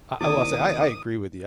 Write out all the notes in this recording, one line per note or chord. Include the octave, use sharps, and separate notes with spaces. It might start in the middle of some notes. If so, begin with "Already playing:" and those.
D#2 C3 D#3 E4 D5 D6 D#6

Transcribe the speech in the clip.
I will say I, I agree with you.